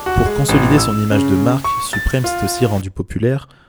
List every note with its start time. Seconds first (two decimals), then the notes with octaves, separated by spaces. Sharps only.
0.06 F#4
0.26 G#3
0.49 A1
0.78 E6
1.11 C#3
1.64 C#6
1.93 A6
2.24 F4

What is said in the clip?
Pour consolider son image de marque, Supreme s'est aussi rendu populaire